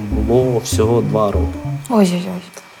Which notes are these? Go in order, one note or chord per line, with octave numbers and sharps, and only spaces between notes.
C2 C4
C3
F#2 C4
D3
D#2 C#4
D4
C#3